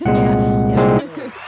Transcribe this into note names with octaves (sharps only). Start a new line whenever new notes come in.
C2 A#2 G#3 C4 F#5
C2 A#2 G#3 C4